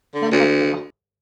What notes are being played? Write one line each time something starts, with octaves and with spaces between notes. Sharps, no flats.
D3
D2